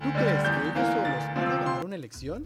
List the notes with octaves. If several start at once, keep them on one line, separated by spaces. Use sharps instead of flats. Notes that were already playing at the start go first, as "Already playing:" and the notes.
Already playing: D2
D3 G3
E2 G6
E3 A#3
D2 A6
C3 F3 C4
E6
C6